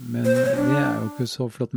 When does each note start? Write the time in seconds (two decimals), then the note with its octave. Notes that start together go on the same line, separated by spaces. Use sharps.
0.25 C5
0.35 C5
0.45 C#5
0.55 D4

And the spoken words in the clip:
men det er jo ikke så flott.